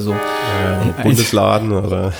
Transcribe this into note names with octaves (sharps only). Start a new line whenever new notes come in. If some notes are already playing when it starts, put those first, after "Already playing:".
D#4 G4 G#4 D5 F#5